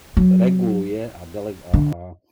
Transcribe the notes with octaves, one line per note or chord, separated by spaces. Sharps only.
F#3
D3